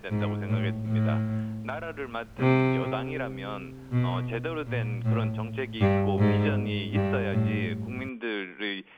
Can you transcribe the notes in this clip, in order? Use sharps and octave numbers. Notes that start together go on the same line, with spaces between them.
G#2
A2
A2
C3
B2
A#2
A2
G2
G#2
G2
A2